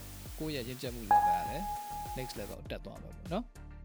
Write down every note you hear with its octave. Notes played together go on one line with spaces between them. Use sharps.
G#5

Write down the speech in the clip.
ကိုယ့်ရဲ့ရင့်ကျက်မှု level ကလည်း next level တက်သွားမှာပေါ့နော်